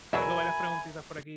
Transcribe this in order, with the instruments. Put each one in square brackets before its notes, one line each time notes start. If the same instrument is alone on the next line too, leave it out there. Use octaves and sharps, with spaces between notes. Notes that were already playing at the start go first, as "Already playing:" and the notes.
[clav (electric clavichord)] E2 B2 F#3 [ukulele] A#4 E5 [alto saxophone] G#5 [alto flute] B5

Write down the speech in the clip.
Tengo varias preguntitas por aquí.